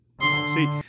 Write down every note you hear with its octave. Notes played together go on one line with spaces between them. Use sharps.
D3 C6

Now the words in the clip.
哦，所以